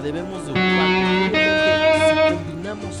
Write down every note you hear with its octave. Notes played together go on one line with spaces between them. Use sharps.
F#3
D#4